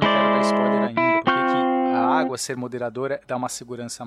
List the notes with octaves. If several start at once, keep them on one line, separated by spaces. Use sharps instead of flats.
G#3 E4 C5 D5
E4
C4 F4 C#6 F6 G6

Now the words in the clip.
não quero dar spoiler ainda, porque que a água ser moderadora dá uma segurança a